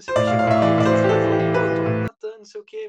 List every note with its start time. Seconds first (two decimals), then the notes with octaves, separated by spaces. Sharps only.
0.08 C5
0.16 A2 D5
0.27 F5
0.31 A2
0.39 F5
0.47 A2 E5
0.62 E3 D5
0.78 A2 D5
0.85 C5
0.93 E3
1.04 G4
1.09 E3 A4
1.24 E3
1.32 G4
1.39 E3
1.54 E3 B4
1.71 E3
1.86 A2